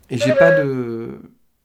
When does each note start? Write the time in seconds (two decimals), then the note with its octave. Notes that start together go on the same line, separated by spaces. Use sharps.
0.21 D5
0.28 D#5
0.36 C#5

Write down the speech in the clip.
Et j'ai pas de